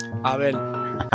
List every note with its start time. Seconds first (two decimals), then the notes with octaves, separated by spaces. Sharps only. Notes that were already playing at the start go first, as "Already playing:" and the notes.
Already playing: A#2 G#6
0.12 A#2
0.53 B2 E6
0.74 E6
0.94 B2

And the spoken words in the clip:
Abel.